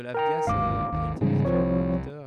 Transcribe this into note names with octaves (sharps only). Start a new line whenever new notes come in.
A#4 G5 A#5
G1 D#2 G#2 F5 D6
G#1 D#2
G#2 C#3 E3 G3 C#4
C2 F3 C4 C#5